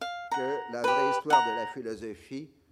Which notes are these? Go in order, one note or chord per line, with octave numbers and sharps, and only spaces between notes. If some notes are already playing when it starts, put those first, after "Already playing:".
F5
F#5 A#5
G4 B4
F#5 A#5